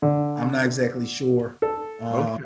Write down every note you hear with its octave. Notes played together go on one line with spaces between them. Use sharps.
D3
A4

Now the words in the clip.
I'm not exactly sure. Okay.